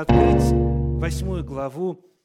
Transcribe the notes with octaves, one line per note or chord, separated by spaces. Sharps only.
C#2 A#2